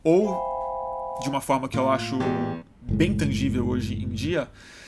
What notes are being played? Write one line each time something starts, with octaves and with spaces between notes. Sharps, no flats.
C5 E5 F5 G5 G#5 B5
A2 A#3 F4
E2 G#3 G4
F#1 A2 G#3